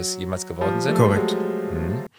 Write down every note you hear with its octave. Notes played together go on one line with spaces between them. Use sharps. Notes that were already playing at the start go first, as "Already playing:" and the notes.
Already playing: F#3
F3 G3
G3 A3
F#3 G#3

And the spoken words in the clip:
es jemals geworden sind. Korrekt. Mhm.